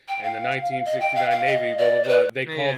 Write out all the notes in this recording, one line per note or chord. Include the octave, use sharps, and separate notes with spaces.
G5
F5
D#5
G5
F5
F5
D#5
D5
C5
B4